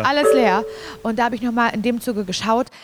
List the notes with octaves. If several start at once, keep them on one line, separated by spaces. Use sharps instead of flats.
G4 A4 C#5 D5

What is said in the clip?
ist alles leer. Und da habe ich nochmal in dem Zuge geschaut.